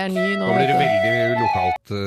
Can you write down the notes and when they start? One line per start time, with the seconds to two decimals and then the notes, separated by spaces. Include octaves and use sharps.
0.15 E5
0.50 F#5
0.67 F#5
0.80 F#5
0.84 E5
1.19 E5
1.36 A5
1.45 G#5
1.54 F#5